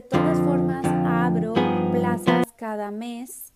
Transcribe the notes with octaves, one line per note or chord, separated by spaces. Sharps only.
F2 D3 F3
F2 D3 F3
G2 F3 B3 D#4 G#4
F3 B3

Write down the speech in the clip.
todas formas abro plazas cada mes.